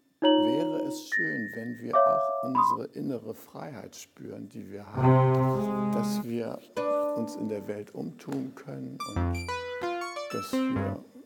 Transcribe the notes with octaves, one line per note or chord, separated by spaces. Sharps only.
D#4 F4 C#5 A#5 F#7
A6 A#6
C#5 E5 F5 D6
B5 C6 D#6
C3
G#3
D4 B4
D6
F2
D7
B4
F4
C#6
D5
E6
C4
G2